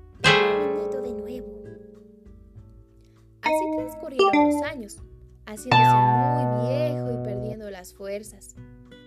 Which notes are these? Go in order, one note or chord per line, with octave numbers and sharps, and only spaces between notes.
G3 A3 G#4 C5
D#4
G4
D4
B2 A5